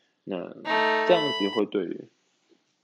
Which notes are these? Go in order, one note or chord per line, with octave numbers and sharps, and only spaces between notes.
A3 D#4
B5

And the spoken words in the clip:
那这样子会对